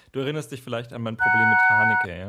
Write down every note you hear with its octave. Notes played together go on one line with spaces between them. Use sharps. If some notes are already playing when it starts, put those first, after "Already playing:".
F#5 A#5 F#6